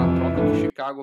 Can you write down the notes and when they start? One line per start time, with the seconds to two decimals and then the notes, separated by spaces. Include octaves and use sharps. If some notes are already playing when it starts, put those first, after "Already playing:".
Already playing: F2 C3 E3 E4 E5
0.35 A1 G2 E3 A3